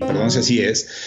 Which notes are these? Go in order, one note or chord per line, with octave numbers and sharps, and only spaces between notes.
C4
D3
A#3
F#3